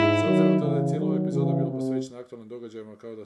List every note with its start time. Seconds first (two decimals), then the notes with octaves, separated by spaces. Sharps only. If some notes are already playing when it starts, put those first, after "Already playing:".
Already playing: G#2 E4
0.25 D#3 F#3
0.60 C#3 E3
0.96 D#3 F#3
1.31 C#3 E3
1.67 C3